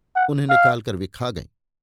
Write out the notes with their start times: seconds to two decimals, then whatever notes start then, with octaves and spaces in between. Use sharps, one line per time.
0.16 F#5
0.49 F5